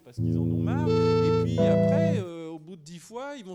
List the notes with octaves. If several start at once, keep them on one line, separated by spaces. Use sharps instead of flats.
E2 A2
A4
E3 G3 B4 E5